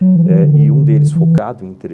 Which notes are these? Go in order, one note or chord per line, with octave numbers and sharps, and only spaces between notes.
F#3
E3
E3
D3
E3